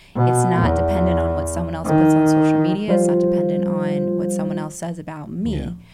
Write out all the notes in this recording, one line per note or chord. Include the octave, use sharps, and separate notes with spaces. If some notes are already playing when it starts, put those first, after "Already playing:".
B2
E2
D#3
F3 G3 F4 C5